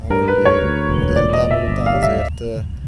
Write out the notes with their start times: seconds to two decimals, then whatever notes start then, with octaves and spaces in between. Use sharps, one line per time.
0.10 G2 A#4
0.28 B4
0.37 G2
0.45 C#5
0.63 D2
0.89 E1
1.16 A#2 D5
1.33 D#5
1.42 A#2
1.51 E5
1.68 G1
1.86 F5
1.94 G3
2.03 E5